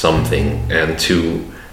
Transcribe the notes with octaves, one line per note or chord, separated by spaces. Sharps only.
C#2 A#2 C#3